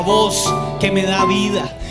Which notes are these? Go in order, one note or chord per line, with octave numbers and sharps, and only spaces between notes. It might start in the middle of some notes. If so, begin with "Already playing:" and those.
Already playing: D3 A5
G3 D4 B5
D3 D6
G3 D4
B2 C6